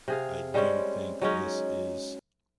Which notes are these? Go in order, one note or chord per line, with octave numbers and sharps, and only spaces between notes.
C3 G#4 F5
G3 G#3 C4 C#4
F#3 G#3 C#4 D#4